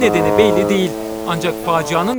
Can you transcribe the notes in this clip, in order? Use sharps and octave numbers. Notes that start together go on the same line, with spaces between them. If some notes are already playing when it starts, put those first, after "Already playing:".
Already playing: G#2
A2
D3